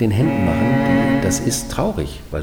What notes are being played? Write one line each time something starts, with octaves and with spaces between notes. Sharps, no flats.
A#2 C#3